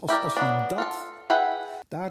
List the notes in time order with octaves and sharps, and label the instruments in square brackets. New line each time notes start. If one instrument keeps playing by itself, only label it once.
[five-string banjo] E4 G4 A#4 D5
F#3 B3 D4
F4 A4 A5
G#4 B4 E5 F#5 G5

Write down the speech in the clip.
als, als je dat daar